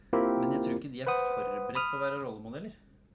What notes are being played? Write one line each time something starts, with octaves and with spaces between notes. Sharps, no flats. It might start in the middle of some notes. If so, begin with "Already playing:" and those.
A#3 C4 E4 F4 G4 A#4
B4 C5 F#5 D#6
B5 D#6 F6